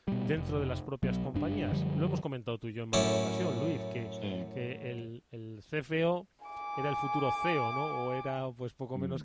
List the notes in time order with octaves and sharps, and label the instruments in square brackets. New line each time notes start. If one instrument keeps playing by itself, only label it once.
[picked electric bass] B2 G3
F1
B1 F#3 B3
F#1 G2 D4
F#2 D3 F3 G3
[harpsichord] F#2 A2 C#4 E4 D5
[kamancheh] G#5 D6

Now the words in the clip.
dentro de las propias compañías? Lo hemos comentado tú y yo en más de una ocasión, Luis, que, Sí. que el, el CFO era el futuro CEO, ¿no? O era pues poco menos Mm.